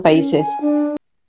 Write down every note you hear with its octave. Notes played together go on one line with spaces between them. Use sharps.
C#4
G#5
D4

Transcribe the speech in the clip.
países?